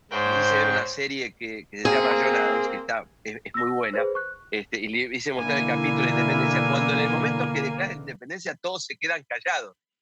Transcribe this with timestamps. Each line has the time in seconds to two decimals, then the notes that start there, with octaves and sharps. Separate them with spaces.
0.11 G#2 C5 C#5 G5
1.85 A#3 C4 G#4
3.54 E6 A#6
3.94 G#4 B4 C5
4.15 C#6 F#6
5.38 B2 D3 E3 A#3 D4 E4 G#5